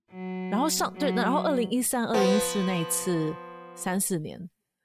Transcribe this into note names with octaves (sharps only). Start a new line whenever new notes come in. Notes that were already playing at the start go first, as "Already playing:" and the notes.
F#3
F#3
F3 B3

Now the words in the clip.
然后上对，然后二零一三、二零一四那一次三四年。